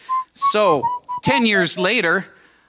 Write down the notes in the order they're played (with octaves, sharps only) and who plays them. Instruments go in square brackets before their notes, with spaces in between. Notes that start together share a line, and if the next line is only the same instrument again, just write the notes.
[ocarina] C6
C#6
C6
A#5
B5
B5
A5
A#5
E5
D#5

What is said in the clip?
So, 10 years later,